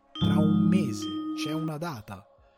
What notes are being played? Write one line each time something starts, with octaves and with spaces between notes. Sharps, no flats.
D#4
G#2 F3 G#3 F4
D#4
D#4